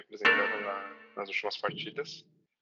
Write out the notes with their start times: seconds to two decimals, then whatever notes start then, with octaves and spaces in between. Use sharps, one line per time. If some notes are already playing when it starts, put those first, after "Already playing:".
0.25 A3 D4 A4 A#4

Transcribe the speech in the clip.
apresentando na, nas últimas partidas.